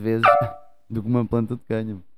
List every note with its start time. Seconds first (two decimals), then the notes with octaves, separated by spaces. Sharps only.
0.23 D5 F5 F#5 D6 E6